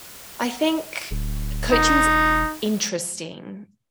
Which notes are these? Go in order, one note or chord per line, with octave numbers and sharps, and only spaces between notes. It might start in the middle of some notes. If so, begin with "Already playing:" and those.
D1
E1 D#4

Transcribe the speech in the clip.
I think coaching's interesting.